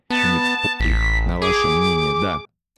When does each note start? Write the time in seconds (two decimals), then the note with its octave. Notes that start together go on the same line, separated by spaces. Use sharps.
0.10 B3 A5
0.80 A1 B6
1.42 G#4 D6